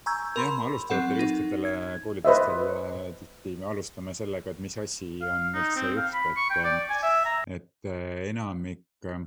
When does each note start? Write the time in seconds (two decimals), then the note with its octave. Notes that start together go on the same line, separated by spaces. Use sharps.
0.06 G#5 A#5 C#6 E6 G6 G#6
0.36 A#4 B5 C6
0.90 F#3 C4 A4 F#5
1.19 D#4
1.65 G#6
2.25 B4 C5 D#5 E5
5.21 F5
5.54 D#4
5.76 C4
5.97 F5
6.13 B5
6.36 C#6
6.50 G5
6.64 D5
6.90 G#5
7.03 E5
7.25 A#5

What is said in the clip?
Jah, ma alustavatele juhtidele koolitustel äh, tihti me alustame sellega, et mis asi on üldse juht, et, et äh, enamik